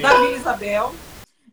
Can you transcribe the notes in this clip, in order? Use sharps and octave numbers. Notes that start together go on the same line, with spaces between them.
B4 B5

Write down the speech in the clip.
da Vila Isabel,